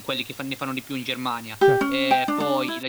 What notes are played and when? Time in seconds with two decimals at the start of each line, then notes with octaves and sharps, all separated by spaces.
1.61 G4
1.81 C#4
2.11 G5
2.28 D4
2.40 D4
2.68 E4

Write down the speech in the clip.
quelli che fan- ne fanno di più in Germania, Certo. eh, poi la